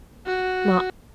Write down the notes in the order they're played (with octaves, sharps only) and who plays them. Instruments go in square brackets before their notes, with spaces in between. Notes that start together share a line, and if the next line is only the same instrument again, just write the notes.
[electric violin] F#4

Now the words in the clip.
まあ